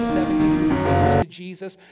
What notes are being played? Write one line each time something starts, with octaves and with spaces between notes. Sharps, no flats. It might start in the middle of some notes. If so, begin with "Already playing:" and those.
Already playing: A#3
D#3
D#3
D#3
D#3
F#2
F#1
D3